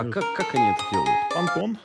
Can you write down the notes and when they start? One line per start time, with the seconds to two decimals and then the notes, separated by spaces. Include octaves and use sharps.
0.21 A#4
0.40 A4
0.56 G#4
0.79 D#6
0.93 A#5
1.06 G#4
1.31 D5
1.47 F5